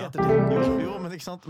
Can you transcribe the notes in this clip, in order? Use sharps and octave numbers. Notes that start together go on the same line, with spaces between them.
C2 C3 E3 G4
A3
G3
A3
C4